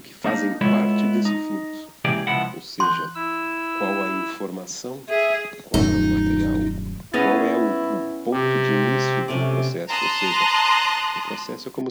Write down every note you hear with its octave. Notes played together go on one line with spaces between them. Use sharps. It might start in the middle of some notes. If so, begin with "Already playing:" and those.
A#3 D4 D#4
G#3 B3 E4 F4 A4 C#5
D#4
C#2 E3 A#3 G4 G#4 D5
C#3 F3 G#3 B3 E4 F#5
C6 F#6 G6
E4 E6
G#4 E5
D#1 F#2 A3 D#4
B3 C#4 E4 G#4 A6 A#6
C3 G4
C4
C3 A3 C#4 D5
A5 A#5 C6 D#6 F#6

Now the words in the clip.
que fazem parte desse fluxo. Ou seja, qual a informação, qual é o material, qual é o, o, ponto de início de um processo, ou seja, um processo é como